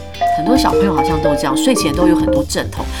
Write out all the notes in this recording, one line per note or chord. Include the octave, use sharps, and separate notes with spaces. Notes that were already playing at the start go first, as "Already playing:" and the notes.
F5
D#4
A#4
G#5
D5
D#4
G#4
D#4
C5